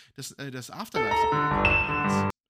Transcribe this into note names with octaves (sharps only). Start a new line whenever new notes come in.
A4
A#5
D3
G1
E7
D3
G2